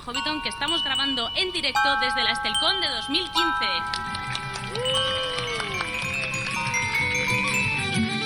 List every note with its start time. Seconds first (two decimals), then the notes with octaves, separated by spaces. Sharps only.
0.15 A#5 C#6 F#6 F7
0.68 F#7
0.95 F#7
1.75 G#5 C#6 E6 G6
2.55 G7
3.35 G#5 B5 E6 G6
4.85 F#7
4.94 C#6 E6 G6 G7
5.47 C#7
5.74 D7
5.94 D#7
6.05 D#7
6.14 E7
6.34 D#7
6.54 A#5 D#6 F#6 D7
6.74 C7
6.95 C#7
7.15 D7
7.28 D7
7.34 D#7
7.54 E7